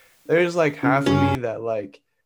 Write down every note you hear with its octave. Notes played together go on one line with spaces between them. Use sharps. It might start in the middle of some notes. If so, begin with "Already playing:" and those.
C#3 F6
G2 C#4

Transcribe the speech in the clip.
there's like half of me that like,